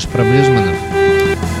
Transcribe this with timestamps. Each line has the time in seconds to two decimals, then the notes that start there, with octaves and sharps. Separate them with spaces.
0.13 G4
0.93 G4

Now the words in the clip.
ж про блюзманов.